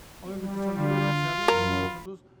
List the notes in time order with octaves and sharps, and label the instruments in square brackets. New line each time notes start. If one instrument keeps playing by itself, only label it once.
[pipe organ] G3
[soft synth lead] D3 [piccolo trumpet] F4
[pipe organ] F#2 [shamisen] A#4 [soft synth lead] B5